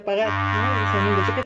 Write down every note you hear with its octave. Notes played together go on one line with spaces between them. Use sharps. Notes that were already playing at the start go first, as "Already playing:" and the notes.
G2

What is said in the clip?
pagar, ¿no? Y dicen, en vez de qué